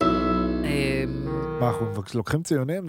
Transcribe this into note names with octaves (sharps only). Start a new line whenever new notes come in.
B1 E4 E5
D#3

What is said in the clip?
אמ, מה, אנחנו לוקחים ציונים?